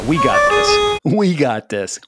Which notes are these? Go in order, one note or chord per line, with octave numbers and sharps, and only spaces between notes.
C#5
D5
G#4
G#4